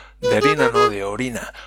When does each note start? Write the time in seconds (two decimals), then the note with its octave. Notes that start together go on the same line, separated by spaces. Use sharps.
0.23 B4
0.40 G#4
0.57 A#4
0.74 G#4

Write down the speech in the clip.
de harina, no de orina.